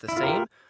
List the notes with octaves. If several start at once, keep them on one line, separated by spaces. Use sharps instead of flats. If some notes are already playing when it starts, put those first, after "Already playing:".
E4
F4
G4 A#4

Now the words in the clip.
the same,